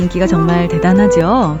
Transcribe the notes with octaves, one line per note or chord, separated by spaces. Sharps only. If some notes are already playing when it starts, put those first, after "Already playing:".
E4
G4
F#4
A4
B4